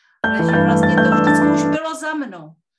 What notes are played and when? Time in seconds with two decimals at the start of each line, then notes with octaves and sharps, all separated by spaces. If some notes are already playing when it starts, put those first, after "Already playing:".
0.24 A3 G6
0.39 E3
0.49 A6
0.53 G2 G6
0.68 A3
0.83 G2 A6
0.98 A3 G6
1.12 D4 E6
1.27 D4 A6
1.42 D4